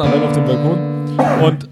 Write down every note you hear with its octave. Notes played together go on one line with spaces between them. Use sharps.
D3 A#3 B3 D5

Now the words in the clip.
allein auf dem Balkon und